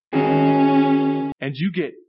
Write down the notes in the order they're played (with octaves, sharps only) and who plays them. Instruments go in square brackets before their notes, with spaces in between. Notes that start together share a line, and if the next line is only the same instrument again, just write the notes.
[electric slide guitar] D#3 F#4 G#4 [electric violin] C#4